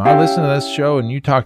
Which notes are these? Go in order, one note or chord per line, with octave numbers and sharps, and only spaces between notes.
C#4 E4 G4 F5